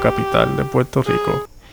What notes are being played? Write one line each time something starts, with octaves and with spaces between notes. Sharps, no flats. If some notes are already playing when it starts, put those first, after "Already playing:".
Already playing: G4
G#4